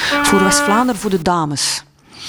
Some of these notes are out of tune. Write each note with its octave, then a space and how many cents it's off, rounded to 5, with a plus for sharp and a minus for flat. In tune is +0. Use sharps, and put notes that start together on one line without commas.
D4 -30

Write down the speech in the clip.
voor West-Vlaanderen voor de dames.